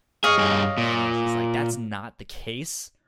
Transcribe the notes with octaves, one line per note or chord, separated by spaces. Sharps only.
G#4 C#5 D#5 F5
G2 G#4
A#2